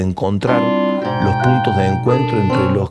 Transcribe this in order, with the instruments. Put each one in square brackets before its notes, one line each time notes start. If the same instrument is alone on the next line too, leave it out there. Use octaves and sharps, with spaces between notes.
[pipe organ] G3 C4 E4 [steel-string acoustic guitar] D4 [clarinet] F4
[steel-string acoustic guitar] E2 G#2 [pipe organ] B2 [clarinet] G5
[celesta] F#4 F5 F#6
[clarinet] D4 [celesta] A4 A#4 D#6
[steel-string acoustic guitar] C4 C#4